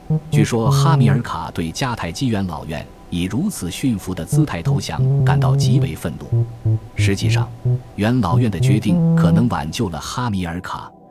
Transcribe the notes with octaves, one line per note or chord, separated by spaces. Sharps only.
D#3
D3
C#3
D3
C#3
C3
C#3
C3
C#3
C3
C#3
C3
A#2
A2
G#2
A2
A#2
B2
B2
B2
C3
F3
E3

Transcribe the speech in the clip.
据说哈米尔卡对迦太基元老院以如此驯服的姿态投降感到极为愤怒。实际上，元老院的决定可能挽救了哈米尔卡，